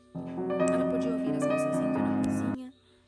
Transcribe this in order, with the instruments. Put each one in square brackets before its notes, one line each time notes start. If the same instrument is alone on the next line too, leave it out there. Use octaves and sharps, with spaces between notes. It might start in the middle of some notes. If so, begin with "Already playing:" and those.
[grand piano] F1
F#3
D5
F2 D#5
F2
F2
D3
D5
D3 D#5
F2
G#2
G#1